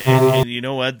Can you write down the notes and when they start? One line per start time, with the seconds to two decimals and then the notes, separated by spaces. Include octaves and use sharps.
0.07 C3
0.20 C3